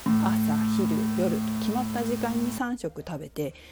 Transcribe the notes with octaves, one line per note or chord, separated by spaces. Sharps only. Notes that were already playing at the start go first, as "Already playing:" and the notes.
A2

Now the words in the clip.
朝昼夜と決まった時間に3食食べて